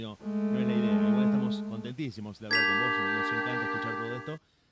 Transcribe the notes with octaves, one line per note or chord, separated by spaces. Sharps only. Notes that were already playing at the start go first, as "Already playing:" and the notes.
G#3 A3
A#3 D4 G4 G#6 B6 F7